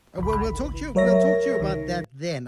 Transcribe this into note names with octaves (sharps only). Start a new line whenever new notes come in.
G#1 C#2 B5
F#3 A#4 C#5 E5 A#6
C2 D#3